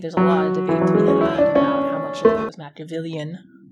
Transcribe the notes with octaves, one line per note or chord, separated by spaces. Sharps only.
F#3
E3
F#3
G#3
C#4
E4
D4
C#4
A3